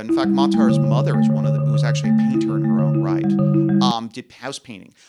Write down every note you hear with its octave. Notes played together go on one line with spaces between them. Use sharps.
E4
G3
E4
A3
D3
D3
D3
A3
D3
D3
D3
D3
D3
A3
A3
E4
D3
A3
D3
E4
E4
G3
D3
E4
G3